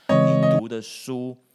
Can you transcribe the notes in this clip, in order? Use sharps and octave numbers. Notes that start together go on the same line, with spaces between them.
C#3 E3 G#3 C4 C#5 D#5
D#5